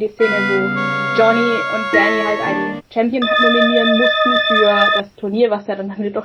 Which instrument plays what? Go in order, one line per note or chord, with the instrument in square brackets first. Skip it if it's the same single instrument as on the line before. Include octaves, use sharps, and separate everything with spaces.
[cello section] C#3 G3 B3 [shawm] B4 [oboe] F5
[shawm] C#5
[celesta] E4 A#6 B6 [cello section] A4
[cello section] D#3 A#3 D4 [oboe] A5
[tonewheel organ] D#5 A6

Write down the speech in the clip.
Die Szene, wo Johnny und Danny halt einen Champion nominieren mussten für das Turnier, was ja dann doch